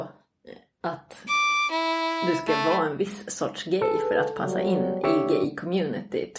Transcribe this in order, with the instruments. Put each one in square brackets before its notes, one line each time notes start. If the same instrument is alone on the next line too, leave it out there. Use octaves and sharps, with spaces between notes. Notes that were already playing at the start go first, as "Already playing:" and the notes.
[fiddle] D6
E4
A3
[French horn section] G#4 B4 [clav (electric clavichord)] A4
[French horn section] F#3 G3
[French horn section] D3 D4 [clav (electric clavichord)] G4 C#5 E5